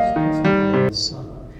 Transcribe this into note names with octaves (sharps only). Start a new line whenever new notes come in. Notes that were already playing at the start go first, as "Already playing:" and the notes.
Already playing: A#3 D#5 F5
D#3
G3
C3